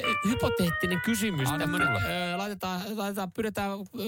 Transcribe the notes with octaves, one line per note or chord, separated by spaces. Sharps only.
D5
A#4
D#5
B4
D4
F5
F5